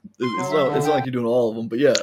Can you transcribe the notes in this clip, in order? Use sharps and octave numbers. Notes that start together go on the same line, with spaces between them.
C6
F#3
E5
D3
G5